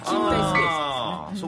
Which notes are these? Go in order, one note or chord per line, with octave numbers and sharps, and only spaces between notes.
E4 F#4
G#1 E6
D6 B6 C#7